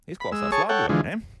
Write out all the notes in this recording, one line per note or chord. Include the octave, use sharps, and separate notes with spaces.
B5
G#3 E6
G#4 C#5 A5 C#6
A4 C#5 F#5 G5
D3 E3 F3 G#3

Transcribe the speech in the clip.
Izklausās labi, vai ne?